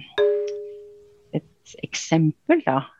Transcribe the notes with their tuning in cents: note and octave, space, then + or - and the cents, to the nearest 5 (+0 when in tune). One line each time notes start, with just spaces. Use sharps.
G#4 -10 D5 +0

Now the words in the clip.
Et eksempel, da.